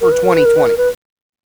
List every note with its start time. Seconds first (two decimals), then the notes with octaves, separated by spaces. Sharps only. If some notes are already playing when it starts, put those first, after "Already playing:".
0.01 A#4
0.12 B4
0.23 A#4
0.33 B4
0.45 A#4
0.56 B4
0.66 A#4
0.77 B4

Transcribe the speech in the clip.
for 2020.